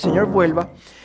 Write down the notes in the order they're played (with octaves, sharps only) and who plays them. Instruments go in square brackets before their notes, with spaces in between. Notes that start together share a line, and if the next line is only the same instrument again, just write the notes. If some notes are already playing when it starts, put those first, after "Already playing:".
[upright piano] F#1 F2 C#3 F#3 A#3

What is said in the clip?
Señor vuelva.